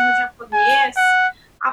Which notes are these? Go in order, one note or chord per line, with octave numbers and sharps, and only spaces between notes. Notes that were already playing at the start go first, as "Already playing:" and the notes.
Already playing: F#5
G#5
F#5